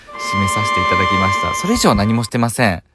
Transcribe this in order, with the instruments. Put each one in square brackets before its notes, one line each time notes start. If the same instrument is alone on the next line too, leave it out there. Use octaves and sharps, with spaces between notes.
[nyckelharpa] D5 C6